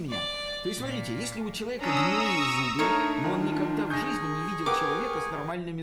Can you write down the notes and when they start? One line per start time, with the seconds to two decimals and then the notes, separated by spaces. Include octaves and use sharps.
0.10 D5
0.79 A#2
1.78 C#4 D4 A#5 D#6 E6
2.21 C#6
2.79 A3 D4 D#4 A#4 C#5 C#7 F7
3.24 D#3 F4
3.90 G#4 G#5 C#6 G6 A#6
4.66 G4 A#4 B4 F#5 D6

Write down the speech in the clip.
меня? То есть, смотрите, если у человека гнилые зубы, но он никогда в жизни не видел человека с нормальными